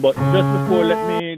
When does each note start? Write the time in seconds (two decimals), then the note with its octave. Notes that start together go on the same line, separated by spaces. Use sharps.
0.16 C#3
0.70 A3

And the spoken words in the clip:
but just before, let me